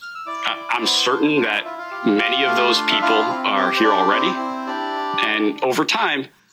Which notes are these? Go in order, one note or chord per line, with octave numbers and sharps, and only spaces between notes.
F6
E6
E4 D5 D6
E4
B3 C5 C6
D4
F4 F5
E4 E5
E4 F4 E5
F4 F5
G4
G4
A3
D4
E5
E4 F4 F5
C4
G4
C5
D4 G4 D5
C4 E4 C5
E4
D4 G4 D5